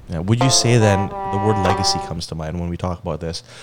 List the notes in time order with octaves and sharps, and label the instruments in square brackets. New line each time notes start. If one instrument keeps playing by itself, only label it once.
[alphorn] A2 [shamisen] F3
[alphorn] G3
G3
[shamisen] F#3 G4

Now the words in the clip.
Yeah. Would you say then the word legacy comes to mind when we talk about this?